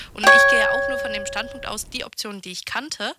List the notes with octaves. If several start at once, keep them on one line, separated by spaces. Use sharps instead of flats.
C#5 G5